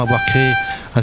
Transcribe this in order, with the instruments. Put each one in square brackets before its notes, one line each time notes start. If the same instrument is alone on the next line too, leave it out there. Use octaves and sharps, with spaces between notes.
[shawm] G5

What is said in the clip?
à avoir créé un